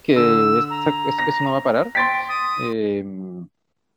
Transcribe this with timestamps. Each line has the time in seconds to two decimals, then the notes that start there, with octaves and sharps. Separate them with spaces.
0.16 D3 E6
0.70 A#5
1.19 A#6
1.95 G5 C6 A6 B6
2.29 D#6